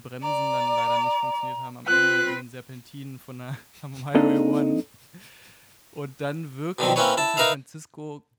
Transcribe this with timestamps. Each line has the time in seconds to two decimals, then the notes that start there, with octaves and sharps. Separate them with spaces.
0.22 D5 A#5
1.87 C4 F4 B4 F#6
4.14 A#3 C4 D4 D#4 A4 F5
6.79 B2 D3 D#3 C4
6.96 A#3 C4 C#4 E4 B4 C#5
7.17 E4 A5
7.37 D#4 A#4 B4 E5 F5